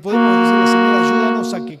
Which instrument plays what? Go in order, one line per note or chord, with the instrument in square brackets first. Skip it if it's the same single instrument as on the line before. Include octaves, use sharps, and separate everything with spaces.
[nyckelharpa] A#3 F#4